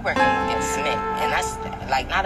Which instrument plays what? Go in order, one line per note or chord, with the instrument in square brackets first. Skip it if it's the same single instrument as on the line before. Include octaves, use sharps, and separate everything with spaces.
[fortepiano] C4 G#5 [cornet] A4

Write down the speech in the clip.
working against me, and that's like not